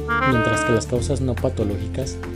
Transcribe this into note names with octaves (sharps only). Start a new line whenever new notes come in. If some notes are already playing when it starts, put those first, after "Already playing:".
A#3
C4
D#4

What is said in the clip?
mientras que las causas no patológicas